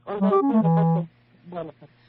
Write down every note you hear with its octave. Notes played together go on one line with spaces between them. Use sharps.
G3
G4
C#4
A3
E3